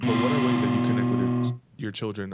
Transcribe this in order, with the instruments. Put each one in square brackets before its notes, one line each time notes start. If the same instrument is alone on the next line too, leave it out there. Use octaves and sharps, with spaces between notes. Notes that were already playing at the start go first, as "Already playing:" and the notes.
[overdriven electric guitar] B2 F4